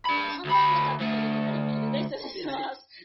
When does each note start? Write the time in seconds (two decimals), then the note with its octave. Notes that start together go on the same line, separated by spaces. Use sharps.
0.05 D4 B5
0.45 D2 B5
1.00 D2 A3